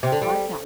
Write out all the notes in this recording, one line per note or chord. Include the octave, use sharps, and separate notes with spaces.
C3
D3
G3